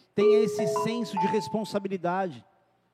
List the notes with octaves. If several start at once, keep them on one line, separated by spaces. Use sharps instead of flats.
G#4
E5
B5
A5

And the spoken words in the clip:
Tenha esse senso de responsabilidade.